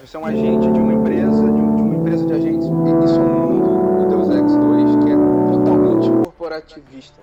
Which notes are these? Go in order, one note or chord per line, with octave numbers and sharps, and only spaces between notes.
D2 C3 F#3 A3
F#2 D3 A3
D2 C3 E3
D2 C3 E3 B3 E4
G2 F#3 A3 E4
B2 A3 D4
B2 F#3 A3 D4
B2 A3 C4 E4